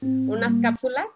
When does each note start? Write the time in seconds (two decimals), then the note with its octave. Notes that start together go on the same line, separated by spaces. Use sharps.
0.02 A2 C4
0.35 G3
0.46 A#3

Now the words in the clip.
unas cápsulas.